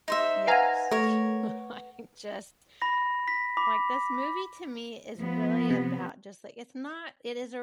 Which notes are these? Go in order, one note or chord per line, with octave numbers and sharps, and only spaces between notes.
D#4 C5 E5
B4 F5 F#5 G#5 A#5
A3 A#4 C#5
B5 A#6
B6
B5 D6
F3 B3
C3